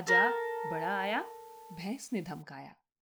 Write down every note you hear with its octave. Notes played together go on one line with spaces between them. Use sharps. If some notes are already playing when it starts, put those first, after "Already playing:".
A4 A#4